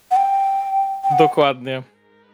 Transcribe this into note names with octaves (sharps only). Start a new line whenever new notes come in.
F#5
G5
G5
F#5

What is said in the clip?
Dokładnie.